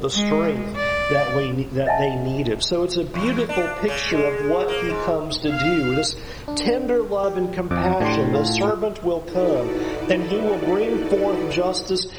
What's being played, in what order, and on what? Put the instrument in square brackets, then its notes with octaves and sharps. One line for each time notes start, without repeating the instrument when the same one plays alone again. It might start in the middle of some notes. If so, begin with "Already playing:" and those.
[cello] G#3
D5
[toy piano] D#5 E5 F#5 G#5 A5
[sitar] E2
D4
C#3
G#3
A#3
G#2
[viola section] F5
[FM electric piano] D4
G4
[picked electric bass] F2 [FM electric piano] D6
[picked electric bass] A2 [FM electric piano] D4 G4 C6
[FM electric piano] F4
[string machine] D#4 E4 F#4 A4 B4 D5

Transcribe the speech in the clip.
the strength that we that they needed. So it's a beautiful picture of what he comes to do. This tender love and compassion. The servant will come and he will bring forth justice.